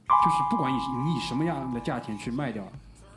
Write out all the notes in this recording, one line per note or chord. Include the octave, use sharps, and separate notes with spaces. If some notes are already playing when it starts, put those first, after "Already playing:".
G#5 B5 C6 D6